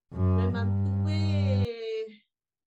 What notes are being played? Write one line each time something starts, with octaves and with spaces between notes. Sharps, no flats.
F#2
G2